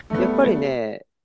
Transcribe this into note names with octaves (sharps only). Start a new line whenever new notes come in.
G3 A3 B3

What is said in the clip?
やっぱりね、